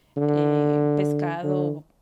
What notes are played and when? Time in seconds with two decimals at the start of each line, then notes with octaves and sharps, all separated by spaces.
0.17 D3
1.43 D3